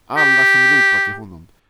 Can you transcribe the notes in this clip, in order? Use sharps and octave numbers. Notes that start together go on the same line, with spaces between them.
G4